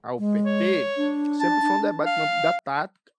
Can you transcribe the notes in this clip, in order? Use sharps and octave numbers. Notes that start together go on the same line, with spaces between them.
G#3
C#5
D4
A5
F5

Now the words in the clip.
ao PT sempre foi um debate no da tática